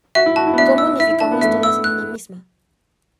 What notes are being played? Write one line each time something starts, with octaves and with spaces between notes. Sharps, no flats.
F#4 E5
E4
F#4 A5
E4
B3
D4 E5
E6
E4 E5
E4
D4 A5
B3
A3 E5
E6
F#6